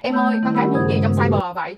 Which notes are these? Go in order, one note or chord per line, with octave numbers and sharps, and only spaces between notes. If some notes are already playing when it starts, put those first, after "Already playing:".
A3 B3 C#5 E6 G6
D#3 G3 C4 E4
C#4 G4 A#4 F#5 B5 E6
G2 C#3 C5 D#6 G#6
G2 G#3
B2 E3 F#4 G4 A4 B4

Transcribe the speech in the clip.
em ơi con gái muốn gì trong cyber vậy?